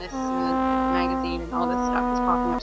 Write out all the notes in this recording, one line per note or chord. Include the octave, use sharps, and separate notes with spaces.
C4
B3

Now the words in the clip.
This in the magazine and all this stuff is popping up.